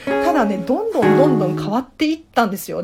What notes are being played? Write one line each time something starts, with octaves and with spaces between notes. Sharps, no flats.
C#4 G#4
D#3 D4 F#4 G#4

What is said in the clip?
ただね、どんどんどんどん変わっていったんですよ。